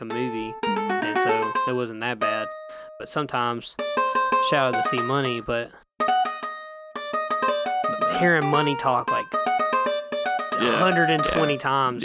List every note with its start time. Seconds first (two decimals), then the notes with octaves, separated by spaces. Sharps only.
0.10 A4
0.63 A#4
0.76 A4
0.89 F#4
1.02 D#4
1.15 F#4
1.29 A4
1.42 C5
1.55 C5
2.21 D#5
3.79 D5
3.97 C5
4.15 C5
4.32 C5
4.73 F#5
4.85 D#5
4.98 D#5
5.25 D#5
6.00 D#5
6.08 F#5
6.25 D#5
6.43 D#5
6.95 D5
7.13 D#5
7.30 D#5
7.42 C5
7.48 D5
7.66 F#5
7.84 D#5
8.01 D#5
8.14 F#5
8.42 G4
8.54 A#4
9.07 C5
9.34 D#5
9.46 F#5
9.59 D#5
9.73 C5
9.86 D5
10.12 D5
10.26 F#5
10.39 D#5
10.52 D#5
10.65 D5
10.81 D#5
10.92 F#5
11.19 D#5
11.36 D5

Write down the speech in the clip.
a movie Mhm. and so it wasn't that bad. But sometimes shout out to see money, but hearing money talk like Yeah, 120 yeah, times